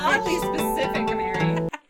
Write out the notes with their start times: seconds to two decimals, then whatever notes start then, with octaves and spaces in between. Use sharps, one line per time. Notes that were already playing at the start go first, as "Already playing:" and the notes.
Already playing: F#3
0.09 A3
0.26 B3
0.42 G3
0.58 A3
0.83 G3
0.95 A3
1.07 A3
1.34 F#3
1.40 E3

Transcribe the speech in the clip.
oddly specific, Mary.